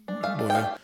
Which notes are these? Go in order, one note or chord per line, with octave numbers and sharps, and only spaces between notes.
D4
A3 F5
D4
G5
A3 F5